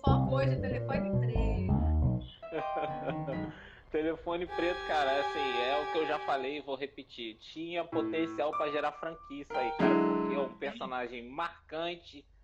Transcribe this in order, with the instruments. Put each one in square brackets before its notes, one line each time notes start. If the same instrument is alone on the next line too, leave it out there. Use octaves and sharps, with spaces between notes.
[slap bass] C2
C3
C3
G2
A#2
G3
B2
G#1
F#2
C#2
D#2
B1
[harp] E5
D#5 F5 G5 C6 D6 G6
D3 B3 C#4
D#3
G1 F#3 G#3 B6
[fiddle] G4 G#5
[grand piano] A2
D6
A#4 G5
D3 F#3 G#3 D4 E4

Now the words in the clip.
Foco hoje é telefone preto. Telefone preto, cara, assim, é o que eu já falei e vou repetir. Tinha potencial pra gerar franquia isso aí, cara, porque é um personagem marcante,